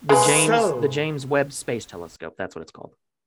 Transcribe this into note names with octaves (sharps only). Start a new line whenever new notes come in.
G#3 B4